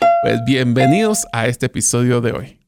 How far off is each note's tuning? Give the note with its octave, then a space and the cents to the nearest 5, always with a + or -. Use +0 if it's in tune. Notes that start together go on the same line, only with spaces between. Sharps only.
F5 -35
F5 -20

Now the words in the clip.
pues bienvenidos a este episodio de hoy.